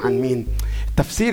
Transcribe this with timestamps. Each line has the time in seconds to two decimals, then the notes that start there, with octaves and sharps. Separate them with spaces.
0.04 G4
0.47 G#1